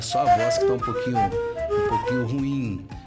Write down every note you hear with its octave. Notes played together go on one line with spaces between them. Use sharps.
F5
F5
E5
G4
D#6
B4
G5
A#4
E5
G#4
A#5
B4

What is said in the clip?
Só a voz que tá um pouquinho um pouquinho ruim,